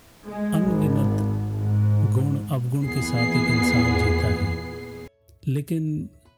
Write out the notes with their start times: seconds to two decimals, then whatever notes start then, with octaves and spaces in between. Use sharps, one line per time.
0.25 G#3
0.65 G#1
1.55 G#2
2.83 E2 A#2 E3 B3 G#4 C7